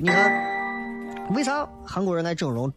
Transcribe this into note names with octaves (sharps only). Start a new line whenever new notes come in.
G3 A#3 B6